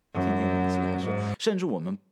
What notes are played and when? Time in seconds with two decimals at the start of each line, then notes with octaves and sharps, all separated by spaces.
0.14 F#2
1.03 G#2